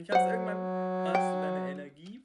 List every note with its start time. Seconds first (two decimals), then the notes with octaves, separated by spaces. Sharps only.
0.12 F#3 C5 F#5
1.15 G5